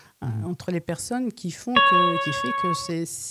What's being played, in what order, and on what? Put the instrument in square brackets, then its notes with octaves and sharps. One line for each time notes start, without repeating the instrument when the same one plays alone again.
[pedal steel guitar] C#5